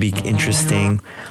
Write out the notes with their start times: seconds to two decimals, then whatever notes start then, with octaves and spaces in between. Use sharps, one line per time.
0.13 G2
0.33 D#3
0.54 D#3